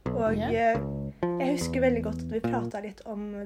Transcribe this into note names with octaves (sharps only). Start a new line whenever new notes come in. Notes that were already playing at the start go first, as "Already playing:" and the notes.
B1
F1
C#2
F3
E2
A#2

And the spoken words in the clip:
Og eh, jeg husker veldig godt at vi prata litt om